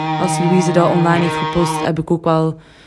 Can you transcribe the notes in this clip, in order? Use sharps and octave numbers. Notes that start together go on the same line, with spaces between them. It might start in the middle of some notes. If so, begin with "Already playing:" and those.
Already playing: D#3
C#3
D#3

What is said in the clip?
Als Louise dat online heeft gepost, heb ik ook wel